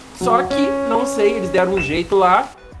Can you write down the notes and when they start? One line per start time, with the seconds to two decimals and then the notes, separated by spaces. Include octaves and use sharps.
0.21 F#3
0.50 C#4
1.77 E7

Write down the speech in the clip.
Só que, não sei, eles deram um jeito lá